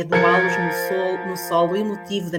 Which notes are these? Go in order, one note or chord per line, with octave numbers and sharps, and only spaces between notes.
F3 A#4 G#6 C#7